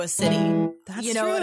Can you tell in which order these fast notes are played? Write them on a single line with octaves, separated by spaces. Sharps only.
G3 G#3 E3